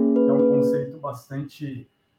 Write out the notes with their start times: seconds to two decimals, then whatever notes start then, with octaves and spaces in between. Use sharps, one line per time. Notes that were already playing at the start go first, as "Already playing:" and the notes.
Already playing: A#3 C#4 G#4
0.16 B4
0.39 B4